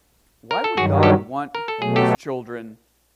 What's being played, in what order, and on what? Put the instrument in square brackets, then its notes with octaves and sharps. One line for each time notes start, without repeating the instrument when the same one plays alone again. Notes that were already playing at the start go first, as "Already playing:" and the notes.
[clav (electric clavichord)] A#4
A4
[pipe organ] G2 D#3 F#3 [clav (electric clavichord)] F#4 G#4
[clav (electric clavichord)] G4 A4
A#4
A4
[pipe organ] B2 F#3 A3 [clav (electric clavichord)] G#4
[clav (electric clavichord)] G4 A4